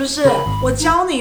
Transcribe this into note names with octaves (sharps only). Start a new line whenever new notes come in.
C#3 A#4 B5
G#1
D#4